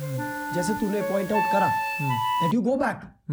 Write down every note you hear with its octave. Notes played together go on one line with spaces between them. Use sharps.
C5
D4
C#5
A5
B5